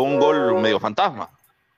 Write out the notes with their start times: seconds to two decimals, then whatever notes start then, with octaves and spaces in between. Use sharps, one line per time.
0.06 F#4 A#4 C#5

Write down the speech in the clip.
un gol medio fantasma.